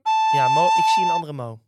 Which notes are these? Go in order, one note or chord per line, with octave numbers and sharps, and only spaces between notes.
A5